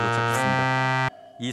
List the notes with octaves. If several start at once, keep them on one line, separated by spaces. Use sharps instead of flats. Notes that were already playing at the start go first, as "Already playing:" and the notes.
Already playing: A#2
C3